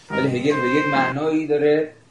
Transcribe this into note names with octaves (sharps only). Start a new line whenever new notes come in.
G#1 G#2 G3 C4 D#4 A#4
C5
C3 F3 A#3 D4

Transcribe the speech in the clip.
ولی هگل به یک معنایی داره